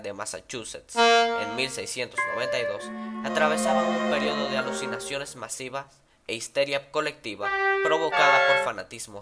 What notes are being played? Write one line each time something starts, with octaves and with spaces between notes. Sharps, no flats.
A#3
D5 C6 G#6 C7
A3 F#4
F4 C5 D#5
E5 G5
G4 A#4 C#5 F6
G4
G3 A4 C#5 F5 A5 C#6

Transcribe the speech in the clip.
de Massachusetts en 1692, atravesaban un periodo de alucinaciones masivas e histeria colectiva provocada por fanatismo